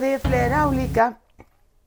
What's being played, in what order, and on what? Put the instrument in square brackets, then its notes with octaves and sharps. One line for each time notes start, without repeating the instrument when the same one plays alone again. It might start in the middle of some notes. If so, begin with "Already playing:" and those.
[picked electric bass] B1 F2 C#3